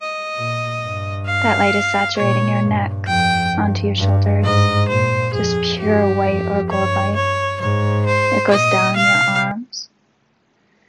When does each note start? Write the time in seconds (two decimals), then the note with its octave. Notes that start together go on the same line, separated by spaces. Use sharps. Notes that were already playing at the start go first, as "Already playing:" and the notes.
Already playing: D#5
0.36 A#2
0.81 G2
1.27 F5
2.16 A#2 C#5
2.62 G2
3.07 F2 G5
3.52 G2
3.98 G2
4.43 G#2 D#5
4.88 A#2 C5
5.34 F2 G#4
5.79 G2 G4
6.24 F2
6.69 G2 C#5
7.15 C#5
7.60 G#2 C#5
8.06 C5
8.51 A#2 D#5
8.96 C3 F5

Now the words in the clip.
That light is saturating your neck, onto your shoulders. Just pure white or gold light. It goes down your arms,